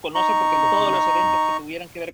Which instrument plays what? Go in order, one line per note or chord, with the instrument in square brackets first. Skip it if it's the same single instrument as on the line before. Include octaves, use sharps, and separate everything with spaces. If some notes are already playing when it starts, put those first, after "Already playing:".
[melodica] D#4 A#5 C#6